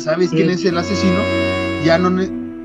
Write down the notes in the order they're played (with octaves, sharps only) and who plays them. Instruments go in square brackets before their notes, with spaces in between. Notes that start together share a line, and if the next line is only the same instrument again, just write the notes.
[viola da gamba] F#2 C#5